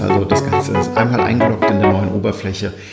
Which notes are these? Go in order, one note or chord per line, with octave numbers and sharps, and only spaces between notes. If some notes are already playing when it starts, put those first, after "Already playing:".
Already playing: F#2
F#4 A4
C#3 E4 G#4
F#4 A4
B3 G#4 B4
A4 C#5
F#2 F#4 A4
C#4 E4
C#4 E4 G#4
D#4 F#4